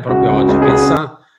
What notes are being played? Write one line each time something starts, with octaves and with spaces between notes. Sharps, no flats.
C#2 F#4
C#2
F#4
C#2
G#4
C#2